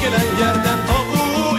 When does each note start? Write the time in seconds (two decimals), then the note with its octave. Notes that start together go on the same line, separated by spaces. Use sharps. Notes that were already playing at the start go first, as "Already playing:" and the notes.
0.15 G#2
0.20 F#2 A2 E5